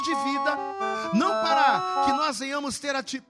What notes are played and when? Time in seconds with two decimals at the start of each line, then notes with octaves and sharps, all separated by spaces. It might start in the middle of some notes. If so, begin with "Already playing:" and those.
Already playing: C#6
0.11 C#4
0.34 C#4
0.57 G4
0.80 A3 D6
1.03 E4
1.26 A3 E6
1.50 C#4
1.73 F#4
1.96 C#4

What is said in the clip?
de vida, não para que nós venhamos ter ati...